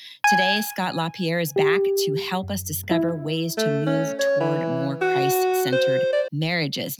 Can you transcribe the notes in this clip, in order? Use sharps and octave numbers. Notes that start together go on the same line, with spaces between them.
G#5
G4
F#2
E4
A3
C#4
C#5
E3
F#4
C5
D5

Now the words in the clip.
Today, Scott LaPierre is back to help us discover ways to move toward more Christ centered marriages.